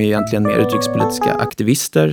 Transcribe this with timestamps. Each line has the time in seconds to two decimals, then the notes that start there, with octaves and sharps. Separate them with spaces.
0.17 A2 E5
0.45 D5
0.59 B3
0.73 C#5
1.00 B3 A4
1.21 G#4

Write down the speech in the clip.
är egentligen mer utrikespolitiska aktivister